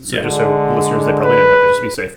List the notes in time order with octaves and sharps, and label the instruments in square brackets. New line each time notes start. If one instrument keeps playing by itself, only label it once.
[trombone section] D3 G#3
[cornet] B4